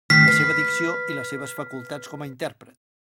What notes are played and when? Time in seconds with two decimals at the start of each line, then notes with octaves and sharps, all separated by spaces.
0.10 D#3 A3 F6 B6 C7
0.28 B4